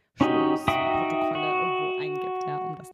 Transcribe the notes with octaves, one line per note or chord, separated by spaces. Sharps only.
C#4 D#4 F#4 G4 D#5
D#4 F#4 E5 G5 D#6
F#4